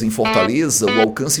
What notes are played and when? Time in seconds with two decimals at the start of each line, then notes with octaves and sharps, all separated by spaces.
0.25 A3
0.88 B3